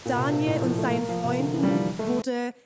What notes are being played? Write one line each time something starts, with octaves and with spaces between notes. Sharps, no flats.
A#2
C3
A#2
A2
F3
A3
A#3
F3
C3
D3
E3
G3
F3
A3